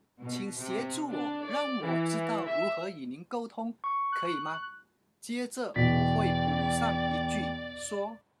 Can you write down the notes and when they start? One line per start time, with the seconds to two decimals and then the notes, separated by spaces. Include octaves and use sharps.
0.20 B2
0.58 C3
1.09 D4
1.44 D5
1.82 E3
2.47 E5
3.84 C#6
4.12 F#6
5.76 E2 B2 D5 G5 B6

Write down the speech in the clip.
请协助我，让我知道如何与您沟通，可以吗？接着我会补上一句，说